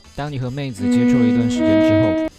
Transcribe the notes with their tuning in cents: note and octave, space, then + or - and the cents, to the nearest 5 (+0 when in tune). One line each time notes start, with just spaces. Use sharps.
B3 -15
D#4 +35